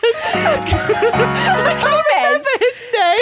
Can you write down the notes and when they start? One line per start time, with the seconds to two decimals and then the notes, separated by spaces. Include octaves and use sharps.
0.14 D#5
0.23 F5
0.33 G#1 G#2 F#3 D#5 F#5
0.53 F5 G#5
0.73 D#5 F#5
0.93 F5 G#5
1.13 C#2 C#3 F#3 D#5 F#5
1.54 B4 D#5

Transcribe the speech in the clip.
I can't remember his name.